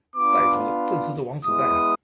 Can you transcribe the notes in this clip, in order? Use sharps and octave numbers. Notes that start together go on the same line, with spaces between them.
B3 D4 F4 D6
G#3 B3 E4 D#6